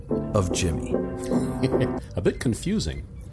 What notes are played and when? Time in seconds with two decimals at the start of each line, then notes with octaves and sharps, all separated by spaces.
0.09 D3 A3 C4 E4
0.50 E2 B2 F#3 C4
0.91 F#2 F#3 C4
1.31 E2 C3 G3 C4
1.72 E2 C3 F#3 C4 E4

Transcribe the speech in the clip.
of Jimmy. A bit confusing.